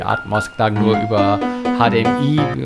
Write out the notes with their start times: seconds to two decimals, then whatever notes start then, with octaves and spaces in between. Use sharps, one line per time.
0.10 F6
0.35 F6
0.76 G#2
0.94 F5
1.17 D4
1.41 B3
1.65 B3
1.85 G2
2.05 B3
2.37 A#1